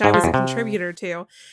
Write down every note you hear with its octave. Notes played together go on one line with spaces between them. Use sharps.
G#2
F3
E2
C3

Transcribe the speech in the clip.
I was a contributor to